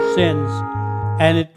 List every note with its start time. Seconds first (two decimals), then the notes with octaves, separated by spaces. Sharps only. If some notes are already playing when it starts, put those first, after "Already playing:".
Already playing: C#4 G#4 A#4
0.19 G#2
0.47 C#4
0.75 G#2
1.03 G#2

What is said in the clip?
sins, and it